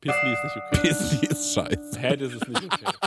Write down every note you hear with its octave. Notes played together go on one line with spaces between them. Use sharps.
D5 F#5 D#6 E6 C7
D4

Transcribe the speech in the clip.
Pissli ist nicht okay. Pizzly ist scheiße. Hä, das ist nicht okay.